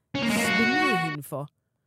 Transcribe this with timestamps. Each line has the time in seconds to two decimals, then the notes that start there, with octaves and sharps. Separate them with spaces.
0.15 C#4
0.22 A#3
0.30 G#3
0.37 A#3
0.44 F#4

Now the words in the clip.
svindlet hende for.